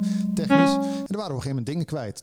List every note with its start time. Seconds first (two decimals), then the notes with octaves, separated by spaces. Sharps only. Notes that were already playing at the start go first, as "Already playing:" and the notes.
Already playing: F#3 G#3
0.50 C#4